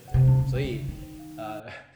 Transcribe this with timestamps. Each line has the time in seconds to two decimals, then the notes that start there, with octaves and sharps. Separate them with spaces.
0.14 C3
0.27 D3
0.39 C#3
0.56 C#3
0.64 D3
0.88 D#3